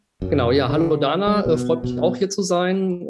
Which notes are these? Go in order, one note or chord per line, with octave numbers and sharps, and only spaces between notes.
F#2
D3
G3
B2
B2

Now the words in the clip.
Genau, ja, hallo Dana, äh, freut mich auch hier zu sein.